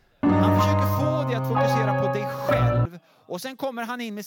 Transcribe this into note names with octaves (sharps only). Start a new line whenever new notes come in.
G2 F#3 D4 D#4
C6 D#6
C3
C#5 G#5 D#6
A#1 B2 D5 E6